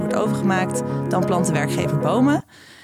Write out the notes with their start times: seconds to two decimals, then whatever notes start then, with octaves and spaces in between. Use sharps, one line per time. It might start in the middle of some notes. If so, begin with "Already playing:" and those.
Already playing: F3 G#3
0.09 B3
0.25 C#3
0.41 F3
0.57 G#3
0.74 B3
0.90 C#3
1.05 F3
1.22 G#3
1.36 B3
1.53 C#3
1.69 F3
1.85 G#3
2.01 B3
2.16 C#3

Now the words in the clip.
wordt overgemaakt, dan plant de werkgever bomen.